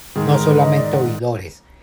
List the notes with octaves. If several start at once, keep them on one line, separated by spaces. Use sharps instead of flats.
G#2 D#3 G#4
A#4
B4
D#5
D5
F#5